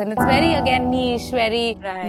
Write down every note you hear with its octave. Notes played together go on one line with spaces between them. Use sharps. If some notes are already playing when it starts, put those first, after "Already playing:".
F#1 B1 E2 G2 B3